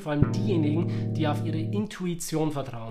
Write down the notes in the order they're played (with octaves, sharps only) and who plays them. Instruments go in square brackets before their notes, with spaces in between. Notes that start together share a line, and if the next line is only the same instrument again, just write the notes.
[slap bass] A2 C3 D#3 F#3